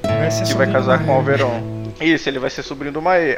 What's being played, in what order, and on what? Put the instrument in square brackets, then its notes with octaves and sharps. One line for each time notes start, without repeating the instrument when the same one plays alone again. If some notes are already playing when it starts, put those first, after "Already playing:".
[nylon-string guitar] A2 E5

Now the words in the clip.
Ele vai ser que vai casar com o. Alveron. Isso, ele vai ser sobrinho do Mae.